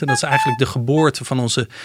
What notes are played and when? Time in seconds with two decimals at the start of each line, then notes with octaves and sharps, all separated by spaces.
0.08 G#5
0.32 A5
0.98 A5